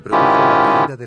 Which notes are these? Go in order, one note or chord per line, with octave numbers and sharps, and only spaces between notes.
G#2 D#3 C#4 E4 F4 G4